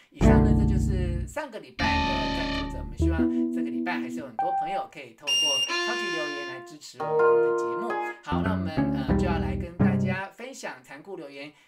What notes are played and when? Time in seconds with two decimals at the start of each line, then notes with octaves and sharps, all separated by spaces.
0.21 F#1 B1 D3 A3
1.80 D#1 D2 C#4 D5 D#5 A5 A#6
3.00 D#2 E4
3.19 B3 E4
4.39 G5
5.27 F7
5.70 F4
7.00 D#3
7.19 F4
7.90 G#4
8.32 F2
8.46 F#2
8.77 D2 C#4
9.08 B1 E2 G#2 G3
9.80 G2 C3 G3 G#3